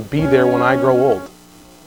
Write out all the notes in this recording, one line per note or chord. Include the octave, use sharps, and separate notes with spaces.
C#4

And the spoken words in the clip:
be there when I grow old.